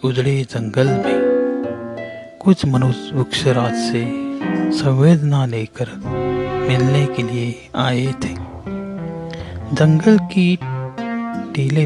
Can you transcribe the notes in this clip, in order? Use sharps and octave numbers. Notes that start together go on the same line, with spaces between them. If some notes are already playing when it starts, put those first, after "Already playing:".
G3 G#3 F5
B3 C#4 F4 G4 B4 C#5
A#2
E5
A#3 B3
A#3 F4
C#4
F3 G3 B3 D#4
F#1 G#2 C#3 C4 F#4
C4
F2
D#1
G3
E3
F2
A2
F3
F3
C3
A#3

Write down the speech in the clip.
उजड़े जंगल में कुछ मनुष्य वृक्षराज से संवेदना लेकर मिलने के लिए आए थे। जंगल की टीले